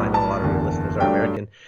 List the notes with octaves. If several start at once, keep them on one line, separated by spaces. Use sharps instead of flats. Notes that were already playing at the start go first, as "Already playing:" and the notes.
Already playing: B1 A2 F#3 B3
A5
F#1 E2 D3
G2 F#3 A3 D4 G5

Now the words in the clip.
I know a lot of your listeners are American,